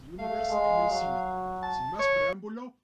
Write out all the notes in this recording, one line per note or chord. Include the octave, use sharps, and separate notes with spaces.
A3 F5
G#3
F#3
A5
C#5